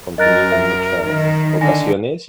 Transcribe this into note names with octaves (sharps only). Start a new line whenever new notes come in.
F#2 A#4 D#5 F#6 A6
E5
D#3
D3 G#5 A#6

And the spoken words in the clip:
contenido en muchas ocasiones